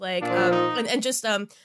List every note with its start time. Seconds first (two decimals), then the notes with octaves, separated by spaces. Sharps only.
0.22 A#2 F3 D4
0.52 D#4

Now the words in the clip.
Like, um, and, and just, um,